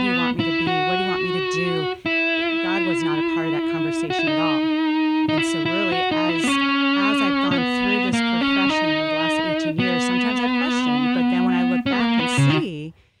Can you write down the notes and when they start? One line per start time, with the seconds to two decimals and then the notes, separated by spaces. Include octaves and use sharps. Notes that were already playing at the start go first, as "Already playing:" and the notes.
Already playing: B3
0.40 E4
0.67 F#4
2.06 E4
4.10 F#4
4.19 E4
4.27 D#4
5.29 D#4
5.38 E4
5.65 E4
5.92 F#4
6.11 D#4
6.29 E4
6.44 B3
6.48 C#4
7.51 C#4
7.58 B3
8.13 A#3
8.41 C#4
8.69 D#4
9.79 B3
11.86 C#4
11.93 B3
12.00 A#3
12.19 B3
12.38 C#3
12.50 D#3